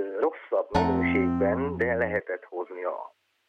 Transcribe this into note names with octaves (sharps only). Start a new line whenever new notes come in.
F2 A3 C4 F#5 A#5